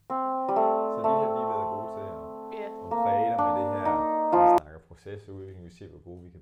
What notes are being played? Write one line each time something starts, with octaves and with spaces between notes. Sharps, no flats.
C4
G3
A3
A3
A#3
D4
D#4
F3 F4